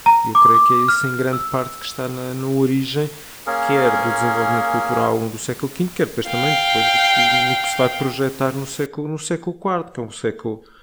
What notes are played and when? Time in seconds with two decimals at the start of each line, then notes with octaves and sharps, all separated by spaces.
0.06 A#5
0.35 D6
0.54 D6
0.88 F6
1.33 E6
3.47 A#3 C#4 G#4 A#4
6.28 F5 G5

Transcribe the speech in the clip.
Eu creio que é isso em grande parte que está na, na origem quer do desenvolvimento cultural do século V, quer depois também depois no que se vai projetar no século, no século IV, que é um século,